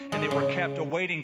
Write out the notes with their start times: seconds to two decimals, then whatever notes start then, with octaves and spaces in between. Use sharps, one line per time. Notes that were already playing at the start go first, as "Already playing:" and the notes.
Already playing: C#4
0.12 G#3
0.31 C#3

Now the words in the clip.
and they were kept awaiting